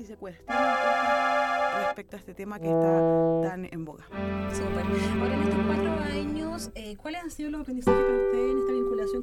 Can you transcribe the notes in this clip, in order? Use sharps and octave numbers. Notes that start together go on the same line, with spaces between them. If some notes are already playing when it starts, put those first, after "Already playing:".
C4 D5 F5 G#5
E3
F2 G3 A3
G4 B4 A5